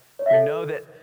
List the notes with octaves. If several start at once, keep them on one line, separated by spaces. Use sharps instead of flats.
C#5
E5
A4